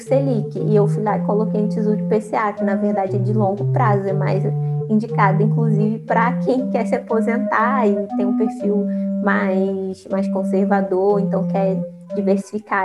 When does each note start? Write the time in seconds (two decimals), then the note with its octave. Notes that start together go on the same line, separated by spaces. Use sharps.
0.08 D3
0.59 D#3
1.09 F3
2.59 G#3
3.09 B2
3.60 C3
4.10 D3
5.11 D#3
6.10 F3
6.60 G3
7.11 G#3
7.61 G#3
8.11 B3
8.62 G3
10.12 G3
11.12 F3
12.12 G3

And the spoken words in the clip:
Selic. E eu fui lá e coloquei no tesouro PCA, que na verdade é de longo prazo, é mais indicado, inclusive, para quem quer se aposentar e tem um perfil mais, mais conservador, então quer diversificar